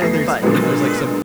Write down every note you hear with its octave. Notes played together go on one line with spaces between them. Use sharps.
F2 A3 B3 A#6 C7
A#2 D3 F3 F#3 G#3 B3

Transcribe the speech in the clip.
dead, there's but- there's like some